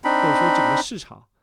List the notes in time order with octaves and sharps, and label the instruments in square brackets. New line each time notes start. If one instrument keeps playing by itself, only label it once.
[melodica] C4 D4 D#4 B5